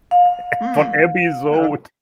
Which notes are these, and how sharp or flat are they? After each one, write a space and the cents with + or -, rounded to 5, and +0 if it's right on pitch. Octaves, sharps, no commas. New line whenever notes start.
F5 +30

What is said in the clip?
Von hm. Episode.